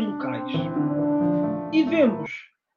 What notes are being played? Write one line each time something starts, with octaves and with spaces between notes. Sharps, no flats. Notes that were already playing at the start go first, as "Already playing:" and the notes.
Already playing: D4
C4
E3 C4
D3
D4
E3
F3
A3
A3 E4
A#3